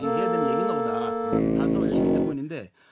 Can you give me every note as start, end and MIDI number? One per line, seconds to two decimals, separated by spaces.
0.02 1.37 58
0.02 1.37 69
1.32 1.88 33
1.91 2.24 30
1.91 2.30 47
1.91 2.30 51